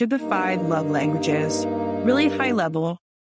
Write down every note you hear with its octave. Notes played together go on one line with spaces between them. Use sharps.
G2 A#3 D#4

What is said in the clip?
of the five love languages really high level.